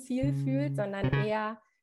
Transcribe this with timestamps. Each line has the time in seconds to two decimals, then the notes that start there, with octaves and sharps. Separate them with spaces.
0.23 C#3
1.03 C3
1.12 C#3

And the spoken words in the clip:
Ziel fühlt, sondern eher